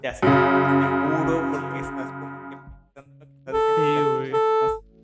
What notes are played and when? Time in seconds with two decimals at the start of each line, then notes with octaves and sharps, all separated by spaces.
0.23 F#2 C#3
3.53 A4
4.33 A4